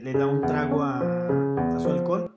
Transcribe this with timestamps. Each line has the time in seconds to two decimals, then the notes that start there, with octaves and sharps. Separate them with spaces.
0.14 C#3
0.43 E2
0.71 C#4
1.01 F3
1.29 C#3
1.57 E2
1.85 F3